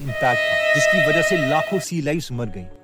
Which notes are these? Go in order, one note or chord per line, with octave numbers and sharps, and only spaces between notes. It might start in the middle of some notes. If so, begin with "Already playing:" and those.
D#5 E5